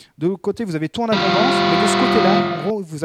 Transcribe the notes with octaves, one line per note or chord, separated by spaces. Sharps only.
G3 F4